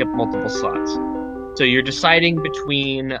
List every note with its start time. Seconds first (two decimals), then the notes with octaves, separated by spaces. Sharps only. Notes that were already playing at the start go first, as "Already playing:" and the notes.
Already playing: D#4
0.14 C4
0.34 B4
0.55 G4
0.75 D#4
0.95 C4
1.15 B4
1.35 G4
1.55 G4
1.76 D4
1.97 D4
2.17 C5
2.37 G4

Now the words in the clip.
up multiple slots. So you're deciding between